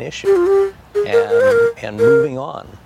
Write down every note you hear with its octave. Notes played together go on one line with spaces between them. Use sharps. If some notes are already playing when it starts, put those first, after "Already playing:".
G4
F4
G4
G#4
A#4
A#4
C5
A#4
A#4